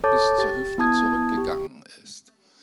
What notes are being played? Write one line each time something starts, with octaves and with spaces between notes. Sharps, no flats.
A4 C#5 A5 D6 G6 A6
G4 A6
B3 E4 A5 D#6 G#6
G4